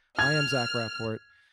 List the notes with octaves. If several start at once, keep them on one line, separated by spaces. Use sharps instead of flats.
F6 G#6